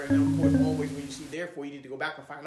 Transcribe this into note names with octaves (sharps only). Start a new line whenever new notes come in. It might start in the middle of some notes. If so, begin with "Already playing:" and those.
G#2 C#4
D#3
F#2 C#4
C4